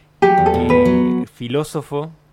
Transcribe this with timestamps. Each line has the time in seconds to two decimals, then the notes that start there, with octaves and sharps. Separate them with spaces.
0.22 F#3 G4
0.38 E2
0.46 A4
0.54 B2
0.69 E2 B4
0.85 F#3